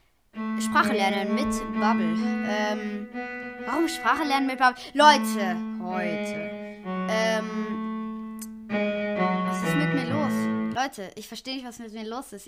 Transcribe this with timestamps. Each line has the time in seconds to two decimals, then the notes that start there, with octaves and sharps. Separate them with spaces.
0.34 A3
0.80 G#3
1.27 A3
1.74 A3
2.20 B3
3.13 B3
3.59 B3
4.98 A3
5.91 G#3
6.84 F#3
7.30 A3
8.70 G#3
9.16 F#3
9.62 E3
10.09 A2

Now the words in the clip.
Sprache lernen mit Bubble. Ähm, warum Sprache lernen mit Bubble? Leute, heute. Ähm, was ist mit mir los? Leute, ich verstehe nicht, was mit mir los ist.